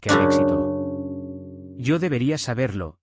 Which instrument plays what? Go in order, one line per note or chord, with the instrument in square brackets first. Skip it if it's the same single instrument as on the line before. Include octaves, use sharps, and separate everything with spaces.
[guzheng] F#2 C#3 C#4 D4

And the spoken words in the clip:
que al éxito. Yo debería saberlo,